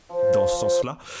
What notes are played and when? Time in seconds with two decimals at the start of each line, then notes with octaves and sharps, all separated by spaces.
0.09 F3
0.51 F3